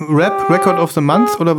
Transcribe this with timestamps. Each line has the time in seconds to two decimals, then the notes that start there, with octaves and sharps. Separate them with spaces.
0.22 G4
1.12 G#4